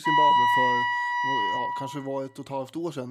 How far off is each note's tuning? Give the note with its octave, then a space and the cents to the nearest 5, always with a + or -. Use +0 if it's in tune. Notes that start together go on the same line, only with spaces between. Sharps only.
B5 -25